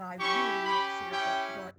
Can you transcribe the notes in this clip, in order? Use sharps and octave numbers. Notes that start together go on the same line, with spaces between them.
C#4 E4 G4 C#6
C#4 G4 B5
C#4 E4 G4 G5